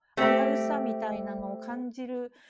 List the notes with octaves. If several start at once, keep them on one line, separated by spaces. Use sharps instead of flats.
A3 C4 G4